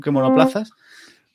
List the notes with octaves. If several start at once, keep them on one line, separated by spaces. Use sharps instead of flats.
C4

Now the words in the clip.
qué monoplazas,